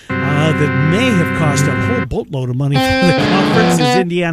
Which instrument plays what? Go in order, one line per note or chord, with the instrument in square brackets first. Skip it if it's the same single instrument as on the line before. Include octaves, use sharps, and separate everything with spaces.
[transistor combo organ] G2 C3 F#3 C4
[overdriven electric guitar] C4
D3 G#3
F3 B3
B3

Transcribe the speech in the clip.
uh, that may have cost a whole boatload of money for the conference is Indiana.